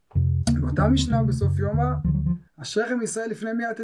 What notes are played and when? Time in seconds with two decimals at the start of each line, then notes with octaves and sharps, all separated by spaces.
0.15 F2 C3
0.47 D#2 C#3 A#3
0.63 B3
0.72 D4
0.78 D#2 D3 C#4
0.89 C#4
0.99 C4
1.10 D2 C3 A3
1.41 F#2 C#3
1.73 D#2 D3
2.04 D2 F3
2.07 D3
2.14 F#3
2.26 F3